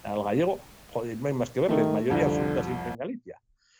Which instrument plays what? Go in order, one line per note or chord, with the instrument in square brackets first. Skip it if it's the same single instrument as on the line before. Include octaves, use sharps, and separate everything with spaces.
[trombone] D#3 [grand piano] A3
[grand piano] C2 F2 [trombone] D3